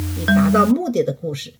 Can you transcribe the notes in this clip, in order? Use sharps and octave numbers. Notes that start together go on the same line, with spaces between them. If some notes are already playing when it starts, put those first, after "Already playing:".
Already playing: F2
G3